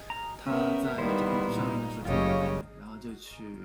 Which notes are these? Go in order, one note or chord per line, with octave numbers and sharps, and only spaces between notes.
A#5
B3 C#4 A#4 E5
D#3 G3 A#3 B3 E4 C5
A#2 D#4
F#1 C#3 F4 G4 C#5 D#5